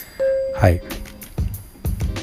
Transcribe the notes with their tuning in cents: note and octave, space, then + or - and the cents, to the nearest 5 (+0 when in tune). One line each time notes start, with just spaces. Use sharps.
C5 +40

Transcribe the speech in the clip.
はい